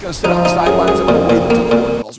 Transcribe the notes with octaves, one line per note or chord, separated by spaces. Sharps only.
F3 D#4
D#4
F#2 G#4
G#4
F2 A#2
A#2
A#3
A#2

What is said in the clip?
going to sit on the sidelines. I'm going to wait until the Lord calls